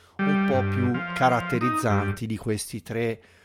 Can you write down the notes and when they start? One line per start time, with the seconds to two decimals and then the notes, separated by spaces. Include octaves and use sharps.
0.19 G3
0.53 G2
0.94 F3
1.61 D#4
1.90 G2